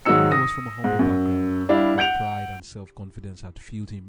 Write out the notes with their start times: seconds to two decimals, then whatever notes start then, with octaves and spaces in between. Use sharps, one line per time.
0.05 G#2 D#3 F#3 D#4 E6 C#7
0.31 D#6 A#6
0.84 G#2
0.99 F#2
1.69 G3 D4 E4 F5
1.98 F#5 G6 D7 F7